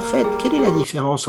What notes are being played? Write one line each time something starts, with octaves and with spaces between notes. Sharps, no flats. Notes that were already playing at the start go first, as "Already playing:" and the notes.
Already playing: A#3
G3 G#4
G3 G#4
G4